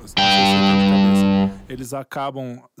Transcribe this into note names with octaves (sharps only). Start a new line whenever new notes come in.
G2 G5